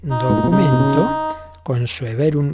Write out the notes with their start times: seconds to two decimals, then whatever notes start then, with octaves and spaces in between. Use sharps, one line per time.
0.10 D#4
0.30 G#2
0.37 A#2
0.44 B2
0.51 C#3 D#4
0.73 B2
0.80 C#3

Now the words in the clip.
documento, Consueverum